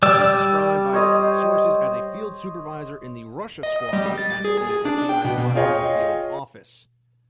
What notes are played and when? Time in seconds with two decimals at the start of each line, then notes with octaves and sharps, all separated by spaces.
0.03 G3 D5 E6
0.93 C5 C#5 D#5
3.63 D#5
3.93 G3
4.18 A6
4.45 G#4
4.85 D4
5.09 G5
5.25 B2
5.55 F4 G#4 C#5 D#5 G5